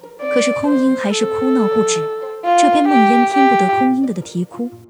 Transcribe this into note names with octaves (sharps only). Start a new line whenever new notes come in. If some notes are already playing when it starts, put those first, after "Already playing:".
D5
C5
A4
F4
G4
G4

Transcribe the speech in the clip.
可是空音还是哭闹不止。这边梦烟听不得空音的的啼哭，